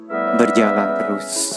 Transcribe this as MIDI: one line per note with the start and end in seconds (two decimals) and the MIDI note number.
0.09 1.38 52
0.09 1.38 55
0.09 1.38 59
0.09 1.38 70
0.09 1.38 76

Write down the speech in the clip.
berjalan terus